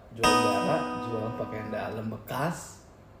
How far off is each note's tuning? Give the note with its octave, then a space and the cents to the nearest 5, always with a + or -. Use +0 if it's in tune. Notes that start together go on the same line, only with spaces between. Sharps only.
B3 +0 D#4 +0